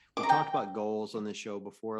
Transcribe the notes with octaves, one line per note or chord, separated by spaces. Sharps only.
D6
A#5
G5